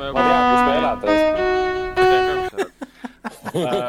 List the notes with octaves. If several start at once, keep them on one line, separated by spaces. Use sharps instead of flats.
B3
D#4
F#4
F#4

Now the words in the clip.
ma tean, kus sa elad, Reis. ma tean ka, kus sa elad